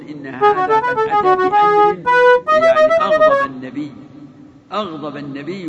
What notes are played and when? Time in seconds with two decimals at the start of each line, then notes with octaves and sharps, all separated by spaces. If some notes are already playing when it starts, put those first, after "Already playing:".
0.42 G#4
0.56 F#4
0.69 A4
0.82 B4
0.96 A4
1.10 G#4
1.24 F#4
1.38 F#4
1.52 G#4
2.06 B4
2.48 D#5
2.61 E5
2.75 D#5
2.90 E5
3.00 D#5
3.10 D#5
3.20 D#5
3.30 C#5